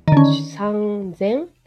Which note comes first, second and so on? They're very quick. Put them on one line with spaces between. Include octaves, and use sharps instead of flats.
D#3 D3 C#4